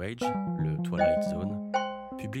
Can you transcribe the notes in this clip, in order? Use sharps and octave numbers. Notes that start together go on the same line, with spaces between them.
B3 B4 F5 G#5
G3
F3
D#3
F3
G3 C5 D#5 G5
B3
G#3
G3
G#3
G3
G#3
C5 G5 C6
C4